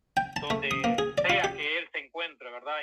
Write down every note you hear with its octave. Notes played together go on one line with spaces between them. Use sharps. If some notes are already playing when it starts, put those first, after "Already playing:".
G5
A5
A3
D#6
A#3
G#4
D5
F4
G4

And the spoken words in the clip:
donde sea que él se encuentre, ¿verdad?